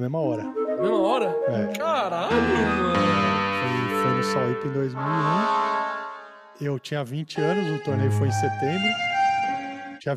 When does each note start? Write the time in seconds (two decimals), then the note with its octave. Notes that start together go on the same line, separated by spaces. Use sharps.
0.21 D#4
0.42 C4
0.55 A4
0.66 D#5
0.78 F#4
0.93 E4
1.06 G#5
1.21 A#4
1.41 C#5
1.53 G#3
2.30 E2 A#3
2.66 D#6
2.94 G2
3.91 A4
4.96 G#3 A3 C#4 A4
7.36 G#4
7.87 G#2
8.29 G5
8.69 F5
9.14 G5
9.46 C#4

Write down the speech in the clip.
mesma hora. Na mesma hora? É. Caralho, mano. É, foi, foi no Sauípe em 2001. Eu tinha 20 anos, o torneio foi em setembro. Tinha